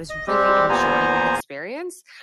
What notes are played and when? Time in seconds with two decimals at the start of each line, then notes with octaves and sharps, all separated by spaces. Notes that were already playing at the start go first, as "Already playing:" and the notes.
0.10 D#5
0.27 G3 G#3 C4 G4
0.69 E2 A#2 B3 C5 G#5 A#5